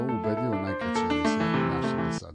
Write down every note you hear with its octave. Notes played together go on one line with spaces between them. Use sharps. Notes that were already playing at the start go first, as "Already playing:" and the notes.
Already playing: A3
A4
E4
A4
D4
C5
A#3
A4
D4
A3
E3
C3
C3
A3
E3